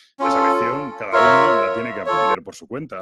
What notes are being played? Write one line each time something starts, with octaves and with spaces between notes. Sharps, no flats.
C#4 F4 A4
F4 A#4 C#5 E5
F4 A4 C#5